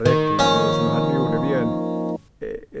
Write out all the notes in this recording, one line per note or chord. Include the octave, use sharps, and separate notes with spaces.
D#3
F3 A#3 C#4 D#4